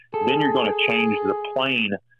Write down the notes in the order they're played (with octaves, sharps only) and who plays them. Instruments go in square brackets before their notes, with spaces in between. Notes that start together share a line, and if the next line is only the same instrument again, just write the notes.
[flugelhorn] G#4 [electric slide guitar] A4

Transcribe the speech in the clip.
Then you're going to change the plane